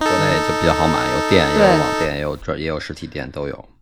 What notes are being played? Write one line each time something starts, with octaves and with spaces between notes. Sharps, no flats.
D#4 A4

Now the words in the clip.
国内就比较好买，有店，也有网店，也有这也有实体店都有。